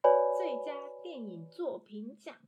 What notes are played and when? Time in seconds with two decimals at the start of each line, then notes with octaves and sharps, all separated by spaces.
0.04 F#4 B4 C#5 D5 G#5 B5